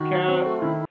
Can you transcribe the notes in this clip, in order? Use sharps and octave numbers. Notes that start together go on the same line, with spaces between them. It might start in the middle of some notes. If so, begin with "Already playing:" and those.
Already playing: D#3 F#4
F#3
C4
A3
D#3 E4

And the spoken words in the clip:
cast,